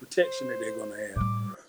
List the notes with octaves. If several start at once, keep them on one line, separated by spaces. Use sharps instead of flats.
C5
A2 G3 D6